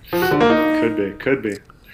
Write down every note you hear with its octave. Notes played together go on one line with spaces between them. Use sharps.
F3
F#4
D3
A#3
D#4